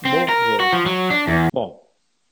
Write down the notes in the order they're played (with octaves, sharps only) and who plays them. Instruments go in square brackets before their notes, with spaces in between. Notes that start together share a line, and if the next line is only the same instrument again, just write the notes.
[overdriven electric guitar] C4
A#4
F#4
F3
F#3
D4
E2